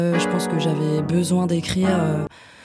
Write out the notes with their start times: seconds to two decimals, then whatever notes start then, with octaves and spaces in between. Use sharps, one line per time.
0.12 F#3 A#3 D4 G#4 B4
0.97 F#2 D#3 F#3 B3
1.82 F#2 D#3 G#3 D4 F4